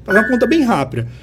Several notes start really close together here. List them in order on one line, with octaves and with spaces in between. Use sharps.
F#6 G#6 A6